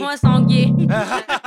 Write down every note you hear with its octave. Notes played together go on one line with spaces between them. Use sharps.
C#3 F3 G#3 A#3